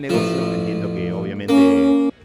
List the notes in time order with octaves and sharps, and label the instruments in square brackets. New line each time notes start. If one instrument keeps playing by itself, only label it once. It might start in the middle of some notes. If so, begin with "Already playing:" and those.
[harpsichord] A1 F3
[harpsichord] A#3 [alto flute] C#4